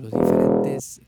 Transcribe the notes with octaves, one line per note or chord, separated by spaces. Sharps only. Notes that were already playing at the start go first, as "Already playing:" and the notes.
E1